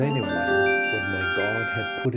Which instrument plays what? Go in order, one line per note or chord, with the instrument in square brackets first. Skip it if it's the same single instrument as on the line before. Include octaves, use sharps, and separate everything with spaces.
[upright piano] A3
[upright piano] C4 [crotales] F7
[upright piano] D4
[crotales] G6
[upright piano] F4
[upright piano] G4 [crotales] G6
[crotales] D7
F7
F6
F6
C7
C7
F6